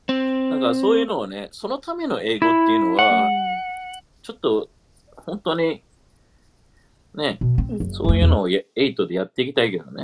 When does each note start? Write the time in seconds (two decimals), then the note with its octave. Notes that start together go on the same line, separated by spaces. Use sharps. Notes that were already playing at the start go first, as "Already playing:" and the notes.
0.09 C4
2.42 E4
2.99 F#5
7.41 B2
7.58 C4
7.80 F#1
8.05 F2 A3
8.22 E2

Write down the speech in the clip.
なんかそういうのをね、そのための英語っていうのは、うんちょっと本当に、ね、うんそういうのをや8でやっていきたいけどね。